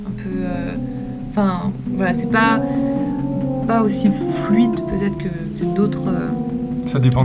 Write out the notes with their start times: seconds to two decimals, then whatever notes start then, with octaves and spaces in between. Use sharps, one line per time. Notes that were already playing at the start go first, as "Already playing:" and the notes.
Already playing: G#3
0.09 B2
0.31 G#3 C#4
0.54 B2 C4
0.76 C3 B3
0.98 G3
1.20 D#3
1.42 C3
1.64 C3
1.86 G3 B3
2.08 D#3 A#3
2.30 C3 B3
2.44 C#4
2.52 C#3 C4
2.75 A#3 C#4
2.96 F#3 D4
3.18 C#3 C#4
3.41 C#3 C4
3.63 A#3 C4
3.85 F#3 C4
4.07 C#3 D4
4.21 F4
4.28 D3 E4
4.50 G#3 F4
4.73 F3 E4
4.95 D3
5.17 D3
5.39 G#3
5.61 F3 F4
5.83 D3 C4
6.05 D#3 B3
6.27 A3 A#3
6.49 F#3 B3
6.71 D#3 B3
6.94 D#3 B3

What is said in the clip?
un peu. Enfin voilà, c'est pas pas aussi fluide peut-être que, que d'autres. Ça dépend